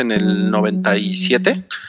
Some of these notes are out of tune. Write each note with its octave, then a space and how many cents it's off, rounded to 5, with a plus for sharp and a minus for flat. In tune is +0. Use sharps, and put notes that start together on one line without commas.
F#3 +0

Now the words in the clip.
en el 97,